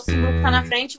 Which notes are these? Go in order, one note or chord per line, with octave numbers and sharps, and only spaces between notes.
E2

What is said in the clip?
símbolo que tá na frente,